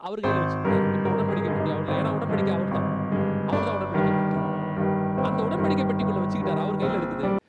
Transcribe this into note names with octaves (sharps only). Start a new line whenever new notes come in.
G#1 C5
G2 D3 G#3 A#4
G#1 A#4
G#4
A#4
G2 D3 G#3
D#4
G#1 C4
G2 D3 G#3
G#1
G2 D3 G#3
G1 D4
G2 D#3
G1
G2 D#3
G1 C4
G2 D#3
G1
G2 D#3
A#1 C4
G3 D4